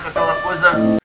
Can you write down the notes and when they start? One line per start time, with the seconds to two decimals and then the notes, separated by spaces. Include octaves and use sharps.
0.16 D5
0.72 A2 A3 C4 D#4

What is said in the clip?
que aquela coisa